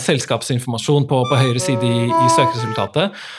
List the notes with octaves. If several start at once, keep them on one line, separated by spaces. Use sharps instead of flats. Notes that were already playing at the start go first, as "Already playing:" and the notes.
D6
F#3
E4
A4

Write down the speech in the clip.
selskapsinformasjon på, på høyre side i, i søkeresultatet.